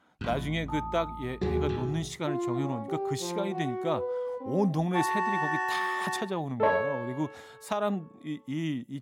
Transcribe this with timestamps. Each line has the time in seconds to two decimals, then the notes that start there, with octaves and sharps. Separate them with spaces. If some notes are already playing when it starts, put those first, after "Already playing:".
0.21 A1 F2
0.68 A5 D#6
1.41 D#2 F#3 F#4 G#4
1.69 B1 A2 D#3
2.27 F4
2.59 C#4
2.89 G4
3.20 F3
3.52 F#4
3.95 B4
4.40 C4
4.94 F#4 A5
6.60 A4 C#5